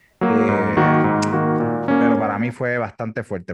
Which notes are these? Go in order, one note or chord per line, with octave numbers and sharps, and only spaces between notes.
F#3 A#3
G#2
D#3 A#3 F#4
G#2
D#3 A#3 F#4
A#2
A#3 C#4